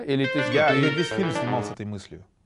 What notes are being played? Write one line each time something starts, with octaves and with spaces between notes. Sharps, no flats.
C5
D4
C#6
A4
A#4
G6
A2
E3
D4
G#2